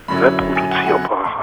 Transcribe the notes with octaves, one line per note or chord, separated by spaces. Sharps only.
F#2 D3 F#3 C#4 E4 B5
G#5
F#5
G#5
F#5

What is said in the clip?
reproduzierbar.